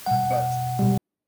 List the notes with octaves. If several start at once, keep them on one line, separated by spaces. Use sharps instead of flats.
B2 G3 F#5
B2 G3